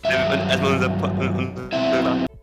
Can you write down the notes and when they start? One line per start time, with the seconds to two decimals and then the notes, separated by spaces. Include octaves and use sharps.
0.05 G2 D#3 F#3 E5
1.72 B2 F#3 C4 E4 E5